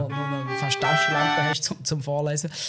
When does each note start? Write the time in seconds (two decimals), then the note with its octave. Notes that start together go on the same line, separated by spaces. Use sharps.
0.10 C#4
0.48 G4
0.82 E5 G5
1.14 D4 F#5